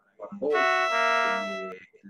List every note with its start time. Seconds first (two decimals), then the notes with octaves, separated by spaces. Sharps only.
0.54 F#4 E5
0.92 A#3